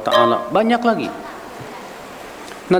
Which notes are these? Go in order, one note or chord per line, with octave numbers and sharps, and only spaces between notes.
D5 D#5 C6 D6 G#6